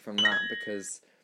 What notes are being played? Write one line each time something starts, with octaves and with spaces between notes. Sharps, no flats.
F#7
A#6
G#6